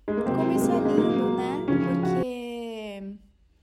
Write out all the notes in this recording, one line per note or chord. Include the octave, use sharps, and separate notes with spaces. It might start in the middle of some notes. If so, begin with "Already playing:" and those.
G#3
A#3
C3 F#3 C4
G#3
A#3
A#3
G#3
A#2 F#3 A#3
C#3 F3 C#4
F#4